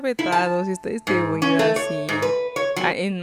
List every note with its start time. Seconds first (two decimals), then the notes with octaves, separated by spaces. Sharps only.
0.19 E4
0.32 A5
1.07 G#2
1.42 C#4
1.59 A3
1.76 C#5
2.09 G#2
2.22 B4
2.56 C#5
2.76 F#3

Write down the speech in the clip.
vetado, si está distribuida así en